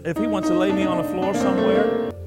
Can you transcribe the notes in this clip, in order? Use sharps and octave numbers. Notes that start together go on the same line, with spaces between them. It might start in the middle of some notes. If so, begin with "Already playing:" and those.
D#4
D#4
D4
D#4
D4
D4
A#3
C4
A3
A#3